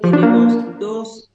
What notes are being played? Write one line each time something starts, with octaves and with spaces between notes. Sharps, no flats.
F3
D4
A#3